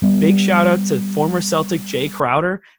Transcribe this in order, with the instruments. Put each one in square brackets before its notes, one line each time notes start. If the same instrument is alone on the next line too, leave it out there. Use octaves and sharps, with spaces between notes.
[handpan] G3 B3